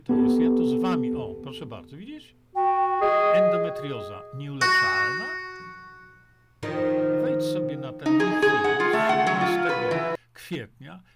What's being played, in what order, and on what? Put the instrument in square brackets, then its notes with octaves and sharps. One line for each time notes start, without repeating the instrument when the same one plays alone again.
[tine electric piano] B3 G4 A4
[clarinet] F#4 [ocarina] G5
[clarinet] G#4 [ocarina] D#5
[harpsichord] F#4
[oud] D#3 F3 D#4
[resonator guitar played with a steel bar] D#4
G#4
G#4
F#5
F4
A3
F#5
F#3
F4
B4
E3